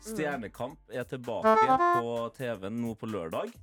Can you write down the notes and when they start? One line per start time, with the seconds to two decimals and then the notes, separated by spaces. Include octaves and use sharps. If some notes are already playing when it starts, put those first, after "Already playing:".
1.44 A3
1.55 A4
1.67 C4
1.79 F4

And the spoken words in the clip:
Stjernekamp er tilbake på TV-en nå på lørdag.